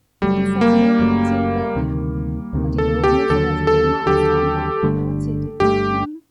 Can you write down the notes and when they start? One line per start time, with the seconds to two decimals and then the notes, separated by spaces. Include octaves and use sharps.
0.22 F#1 F#2 F#3 G3 A3
0.61 A#3
0.99 F#1 F#2 F#3 A3
1.76 D2 C3 D#3
2.53 D2 C3 D#3
2.78 A4
3.04 G4
3.30 D#2 D3 F#3 A4
3.67 A4
4.06 D#2 D3 F#3 G4
4.83 G1 G2 D3 A3
5.60 G1 G2 D3 A3 G4